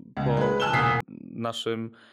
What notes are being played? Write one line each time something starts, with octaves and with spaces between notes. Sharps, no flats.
C#2
G#3 B4
G#5 A5 E6 F#6 E7 G7
E1 A#2 G#5 D#6 B6 C7